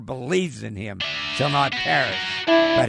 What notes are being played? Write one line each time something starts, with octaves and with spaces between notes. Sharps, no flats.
D4 E5
B3 F#4
F#4 A#4
C2 D4 E4